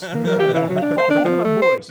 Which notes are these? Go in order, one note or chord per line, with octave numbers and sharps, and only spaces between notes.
A#3
A#4
G4
E3
F#3
D4
C5
D4
F3
A3
C5